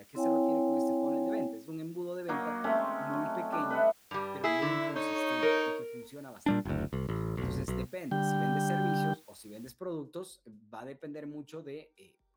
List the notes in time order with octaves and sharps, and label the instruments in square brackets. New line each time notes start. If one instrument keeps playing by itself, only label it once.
[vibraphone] C4 E4 C#5 F5 G5 G#5
[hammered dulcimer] F#3 A#3 D#4 F#4
G#3 A3 C4 C#4
F#3
G3 D4
B4 D#5 E5 F#5
[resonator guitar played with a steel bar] G2 G3
[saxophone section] E4 E5 [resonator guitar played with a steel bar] G#4
[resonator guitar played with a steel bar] D3
[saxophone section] D#4 C#5
[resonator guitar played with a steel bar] A#4
[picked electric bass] A#2 G3 D4
F#1 D2
C2
A1
F1 B1
B1
[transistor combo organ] D3 G3 G5